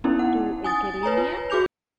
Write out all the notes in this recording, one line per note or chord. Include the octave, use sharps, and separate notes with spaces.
B3 C#4 D#4 E4
F#5
G#5 D#6 A6
B4 C#5 G#5 A#5
F4
F#4 G#4 D6 G6 F7